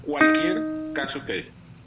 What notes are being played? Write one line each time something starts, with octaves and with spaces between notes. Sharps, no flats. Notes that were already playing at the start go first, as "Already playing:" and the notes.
D#4